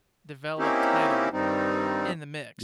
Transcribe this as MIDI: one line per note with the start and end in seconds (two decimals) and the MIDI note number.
0.59 1.29 58
0.59 1.29 60
0.59 1.29 61
0.59 1.29 63
0.59 1.29 64
0.59 1.29 67
1.32 2.11 43
1.32 2.11 51
1.32 2.11 55
1.32 2.11 60
1.32 2.11 63